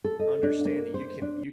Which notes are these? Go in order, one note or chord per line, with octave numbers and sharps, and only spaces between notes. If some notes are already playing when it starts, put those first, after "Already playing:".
A4
D#5
D4
A#3
C5
D4